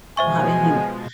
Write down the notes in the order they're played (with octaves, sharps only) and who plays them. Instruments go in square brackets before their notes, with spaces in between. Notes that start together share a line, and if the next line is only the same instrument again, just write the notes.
[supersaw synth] B2 F3 G#3 [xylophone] C5 E5 C#6 [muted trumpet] G#5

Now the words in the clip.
os habéis ido,